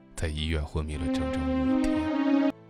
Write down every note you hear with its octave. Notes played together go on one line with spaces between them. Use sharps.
C4
D#4
C#4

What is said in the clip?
在医院昏迷了整整五天。